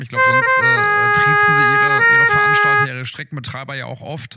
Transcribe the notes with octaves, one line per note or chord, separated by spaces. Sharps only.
C5
C5
A#4
C5
A#4
G#4
G#4
A#4
G#4